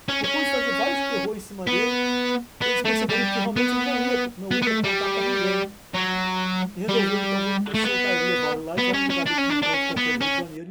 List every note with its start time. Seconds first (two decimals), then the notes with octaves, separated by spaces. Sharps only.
0.09 C#4
0.24 C#4
1.67 B3
2.61 B3
2.85 A3
3.10 G3
3.56 B3
4.51 B3
4.62 B3
4.67 A3
4.84 G3
5.94 F#3
6.88 G3
7.74 A3
7.84 B3
8.78 B3
8.94 C#4
9.10 C#4
9.27 D4
9.39 C#4
9.50 D4
9.62 D4
9.74 C#4
9.97 B3
10.21 C#4